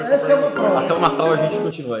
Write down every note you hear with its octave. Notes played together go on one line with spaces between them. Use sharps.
F3 G3 C#4 B4 C6 F6
C#4 D4 G#4 D#5
G#3 D4 F4 E5 G6
D#5
F3 A3 B3 G#4